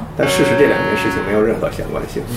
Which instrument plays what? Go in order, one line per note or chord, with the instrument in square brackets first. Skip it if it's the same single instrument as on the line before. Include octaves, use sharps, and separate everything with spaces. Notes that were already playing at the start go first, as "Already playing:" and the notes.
[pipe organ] F#3 [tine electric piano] C#4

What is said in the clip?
但事实这两件事情没有任何相关性。